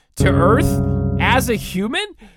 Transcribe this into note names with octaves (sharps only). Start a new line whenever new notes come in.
C2 F#2 C#3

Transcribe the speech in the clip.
to earth as a human